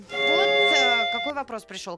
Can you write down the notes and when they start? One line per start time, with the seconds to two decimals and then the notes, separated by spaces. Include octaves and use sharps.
0.12 G#4 C#5 F5